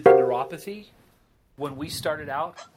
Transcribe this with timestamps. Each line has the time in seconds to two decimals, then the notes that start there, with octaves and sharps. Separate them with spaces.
0.06 F#4 G4 A#4 C5 F5 F#5